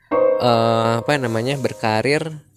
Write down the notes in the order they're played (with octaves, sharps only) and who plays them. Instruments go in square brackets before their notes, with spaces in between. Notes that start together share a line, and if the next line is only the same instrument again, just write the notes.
[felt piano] D#4 B4 C5 D#5 C#6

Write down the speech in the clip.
uh, apa namanya berkarir